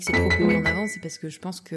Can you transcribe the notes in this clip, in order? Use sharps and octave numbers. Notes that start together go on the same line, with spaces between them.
C#7
F2 B6
B6
F3 G#3 B3
C#7
B6